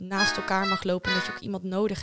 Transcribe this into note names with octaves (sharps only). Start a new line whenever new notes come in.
A3 D#4 F#4 G#5
E5
G#3 B3 F#4 B4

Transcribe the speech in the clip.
naast elkaar mag lopen en dat je ook iemand nodig